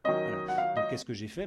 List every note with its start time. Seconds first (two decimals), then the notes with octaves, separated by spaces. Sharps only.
0.04 D#3 F#3 C#4 D#5
0.48 F#5
0.58 F5
0.76 D#5